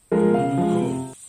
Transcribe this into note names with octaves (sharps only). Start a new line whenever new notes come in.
F3 G#3 A#4
C#3 F5
F3 G#3
C3